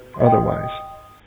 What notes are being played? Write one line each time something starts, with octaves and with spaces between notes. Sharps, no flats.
C6
D#5
G5
D#6